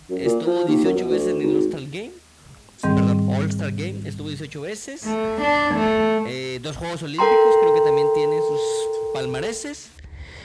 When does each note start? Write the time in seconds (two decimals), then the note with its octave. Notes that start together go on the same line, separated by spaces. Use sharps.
0.10 F#2
0.25 A#2
0.46 F3
0.68 D#2
0.84 F#2
0.97 B2
1.10 D2
1.42 G#1
2.83 G#2 D#3 G3 C4
5.05 A3
5.42 D4
5.76 A3
7.19 A4 A#4 G5 A#5 C6